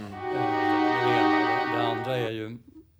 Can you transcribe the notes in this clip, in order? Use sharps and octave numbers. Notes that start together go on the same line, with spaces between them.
D#4 F#4 G4